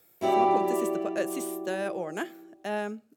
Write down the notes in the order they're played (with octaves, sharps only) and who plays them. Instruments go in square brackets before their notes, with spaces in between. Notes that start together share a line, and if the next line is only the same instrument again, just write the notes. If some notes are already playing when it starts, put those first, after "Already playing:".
[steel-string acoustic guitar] F#3 E4 G4 D5